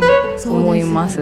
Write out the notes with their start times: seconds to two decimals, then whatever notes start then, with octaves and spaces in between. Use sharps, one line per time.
0.02 B4
0.09 C#5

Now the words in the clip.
思います。